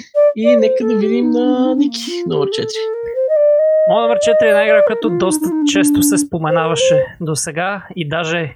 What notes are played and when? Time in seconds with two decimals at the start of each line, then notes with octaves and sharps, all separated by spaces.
0.14 D5
0.43 D5
0.58 C5
0.80 A4
1.00 G4
1.22 D#4
1.43 D4
1.55 C4
1.64 D#4
1.75 D4
1.86 A#3
2.07 F4
2.29 G4
2.51 A4
2.73 A4
2.93 A#4
3.14 C5
3.28 D#5
3.36 D5
3.58 D#5
4.01 D5
4.22 D#5
4.43 D5
4.65 D5
4.86 A#4
5.02 D#4
5.08 F4
5.29 D#4
5.40 D#4
5.46 F4
5.51 D#4
5.61 D4
5.72 D4
6.48 C5
6.58 A#4
6.80 C5